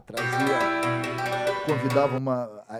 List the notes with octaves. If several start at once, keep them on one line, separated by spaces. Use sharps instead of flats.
B2 G4
G4
G3
E4
G3
B2
B2 E4
G4
G3
D4
G3 B4
B2
C#3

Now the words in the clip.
trazia convidava uma,